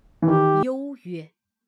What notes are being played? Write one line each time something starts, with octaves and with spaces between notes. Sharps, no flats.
E3
D#3 G4